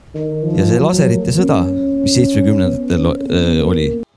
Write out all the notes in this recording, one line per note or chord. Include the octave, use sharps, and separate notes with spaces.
D#3
F3
F#3
A#3
C#4
B3
C#4
B3
A#3